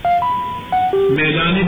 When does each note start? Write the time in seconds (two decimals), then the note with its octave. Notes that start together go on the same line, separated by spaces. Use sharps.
0.05 F5
0.22 B5
0.72 F#5
0.93 G4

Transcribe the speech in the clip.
میدان